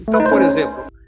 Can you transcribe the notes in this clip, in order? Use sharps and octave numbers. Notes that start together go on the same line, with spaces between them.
A3
B4
D#4
C5
C#4